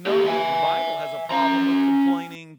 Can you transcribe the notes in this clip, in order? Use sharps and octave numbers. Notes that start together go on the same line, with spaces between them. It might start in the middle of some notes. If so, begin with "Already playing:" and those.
A#3 G4
E5 G#5
C#4 A#5